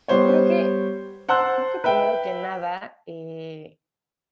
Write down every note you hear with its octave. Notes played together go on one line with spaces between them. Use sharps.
G3 B3 C5 C#5
C5 F#5 A5 C6 E6 F#6
B4 E5 G5